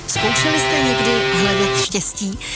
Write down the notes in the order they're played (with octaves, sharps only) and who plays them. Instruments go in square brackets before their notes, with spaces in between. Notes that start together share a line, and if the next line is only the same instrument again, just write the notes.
[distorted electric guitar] G4 E5